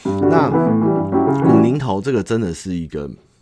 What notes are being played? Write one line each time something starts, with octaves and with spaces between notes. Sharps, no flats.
G2
D3 G3 D4 F#4
C#3
E3 B3 E4
A2
E3 G3
G2
F#3 C#4 E4 G4
C#3
E3 G3 C#4 F#4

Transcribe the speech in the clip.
那古宁头这个真的是一个